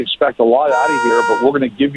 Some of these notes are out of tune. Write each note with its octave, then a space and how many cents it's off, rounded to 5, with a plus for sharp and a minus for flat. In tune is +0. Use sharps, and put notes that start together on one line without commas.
A#4 +15